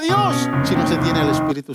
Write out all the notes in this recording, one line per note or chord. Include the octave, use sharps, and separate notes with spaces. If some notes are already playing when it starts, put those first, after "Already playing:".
B2
C#4
F1
D#2
F1
D#3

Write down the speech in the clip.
Dios si no se tiene al Espíritu